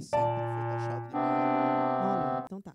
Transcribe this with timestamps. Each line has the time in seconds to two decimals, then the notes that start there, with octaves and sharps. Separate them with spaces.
0.13 A#2 D5 A5
1.13 C3 B3 C4 D4